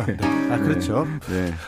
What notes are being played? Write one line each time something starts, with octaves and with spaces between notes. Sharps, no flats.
G3 C#4 D#4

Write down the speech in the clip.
아, 네. 아, 그렇죠. 네.